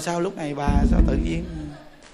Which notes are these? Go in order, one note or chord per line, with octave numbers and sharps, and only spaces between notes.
F#3
A3
B3
F3
E4